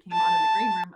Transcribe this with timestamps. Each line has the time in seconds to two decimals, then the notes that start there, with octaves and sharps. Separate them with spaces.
0.13 A5